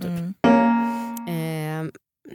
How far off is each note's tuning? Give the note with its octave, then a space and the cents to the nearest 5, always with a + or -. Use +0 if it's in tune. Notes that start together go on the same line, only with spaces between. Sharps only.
A#3 +0 C#4 +0